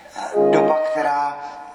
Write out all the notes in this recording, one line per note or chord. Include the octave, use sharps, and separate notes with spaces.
D#3 G#3 C#4 F4 G#4 D#5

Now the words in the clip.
doba, která